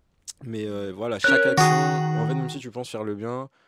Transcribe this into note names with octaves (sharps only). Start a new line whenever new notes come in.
C#4 A#4 C#5 F#6
D#3 F#4 G#4